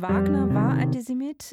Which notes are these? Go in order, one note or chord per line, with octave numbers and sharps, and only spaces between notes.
F2 G3
C3 D#3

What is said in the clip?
Wagner war Antisemit.